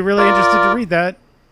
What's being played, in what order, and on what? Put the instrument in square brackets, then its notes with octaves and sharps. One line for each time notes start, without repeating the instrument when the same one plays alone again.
[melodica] F4 A#4 D5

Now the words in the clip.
really interested to read that,